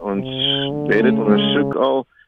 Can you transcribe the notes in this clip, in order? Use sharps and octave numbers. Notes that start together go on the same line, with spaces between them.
C3
C#3
D3
C#3 A3
G#3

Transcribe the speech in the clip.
Ons het dit ondersoek al